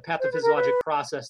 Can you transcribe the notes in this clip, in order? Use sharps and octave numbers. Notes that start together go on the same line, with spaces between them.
C5
B4
A#4
B4